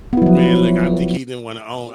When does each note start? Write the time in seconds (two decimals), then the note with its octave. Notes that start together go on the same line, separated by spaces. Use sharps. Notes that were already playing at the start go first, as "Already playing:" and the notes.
0.13 B3
0.17 E4
0.22 F#3
0.26 F3